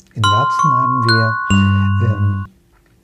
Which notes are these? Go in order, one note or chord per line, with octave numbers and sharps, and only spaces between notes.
C6 F6
C#6
F#6
G2 F7